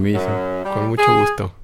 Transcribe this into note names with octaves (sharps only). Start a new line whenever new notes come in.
F#2
G3
G#4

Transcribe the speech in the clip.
permiso. Con mucho gusto.